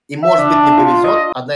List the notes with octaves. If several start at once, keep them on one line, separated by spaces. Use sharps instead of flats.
E5
D4
F4
D#5